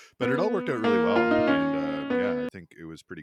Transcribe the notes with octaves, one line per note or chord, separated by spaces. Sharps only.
B3
A#3
F4
D#4
C#4
B3